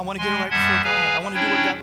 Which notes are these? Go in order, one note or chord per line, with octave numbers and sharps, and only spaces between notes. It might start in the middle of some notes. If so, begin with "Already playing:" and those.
G#3 G#5 C6
F#2 G3 E5 F#5 A5 G#6
G#4 B4 F5 G#5 A#5
C#4 D4 E4 C#5 G5